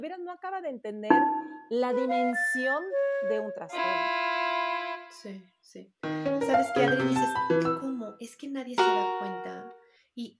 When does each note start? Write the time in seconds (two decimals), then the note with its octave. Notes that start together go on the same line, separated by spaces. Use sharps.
1.10 D#4
1.90 B4
2.09 F5
2.34 A6
2.91 C#5
3.71 E4 F4
6.03 D#3
6.26 C#4
6.41 A#4
6.54 F5
6.76 C#3
6.88 G6
6.99 C3
7.16 A5
7.35 B5
7.50 E3
7.65 E6
8.78 F#4 A#4